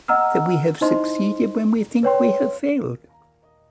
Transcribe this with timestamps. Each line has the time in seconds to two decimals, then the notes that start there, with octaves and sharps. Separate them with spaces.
0.08 D#5 F#5 A#5 E6 F6
0.81 D#4 E4 C5 D#5 C6
2.03 B4 C#5 G5 C6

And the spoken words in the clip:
that we have succeeded when we think we have failed.